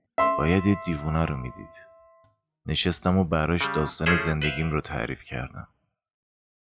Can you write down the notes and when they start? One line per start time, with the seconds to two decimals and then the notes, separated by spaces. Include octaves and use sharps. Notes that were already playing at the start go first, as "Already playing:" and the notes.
0.18 E5 C6
3.61 C#3 G3
4.06 F3 A3 C#4 E4 G#4 C5
4.42 B4 C5 E5 F5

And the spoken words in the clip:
باید یه دیوونه رو می‌دید. نشستم و براش داستان زندگیم رو تعریف کردم.